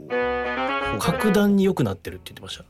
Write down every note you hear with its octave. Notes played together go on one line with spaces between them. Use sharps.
B2 B3
B2 B3
C3 C4
C#3 C#4
C#3 C#4
A#2 A#3
C4
B2 B3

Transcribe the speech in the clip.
た。格段に良くなってるって言ってました。